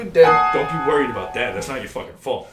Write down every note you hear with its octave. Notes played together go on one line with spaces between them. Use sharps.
F#5 G#5 A5 D#6 C7